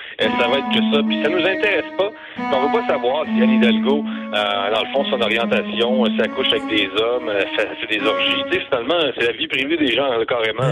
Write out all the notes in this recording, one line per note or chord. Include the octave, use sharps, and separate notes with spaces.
B3
A3
D#4
B3
A3
C#4
B3
G#3
G#3
A3
C#4
D#4
C#4